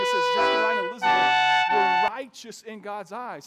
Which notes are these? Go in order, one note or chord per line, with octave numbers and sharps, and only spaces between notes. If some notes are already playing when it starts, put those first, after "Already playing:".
Already playing: B4
C#4 E4 G4
B3 D4 G4 F#5 A5
C#4 F#4 F#5 A5